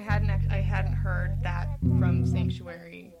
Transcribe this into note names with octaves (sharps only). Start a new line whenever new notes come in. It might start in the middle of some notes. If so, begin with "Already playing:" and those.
F#1
F2 B2